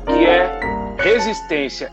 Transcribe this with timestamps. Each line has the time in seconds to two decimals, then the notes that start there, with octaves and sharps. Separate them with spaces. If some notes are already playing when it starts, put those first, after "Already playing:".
0.07 D#4 F4 A#4 D5
0.25 A4 C#5 F5 F#5
0.62 C2 G2 A#3 A#5 B6
0.99 C#5 F#6 C#7
1.19 A5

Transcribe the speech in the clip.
que é resistência.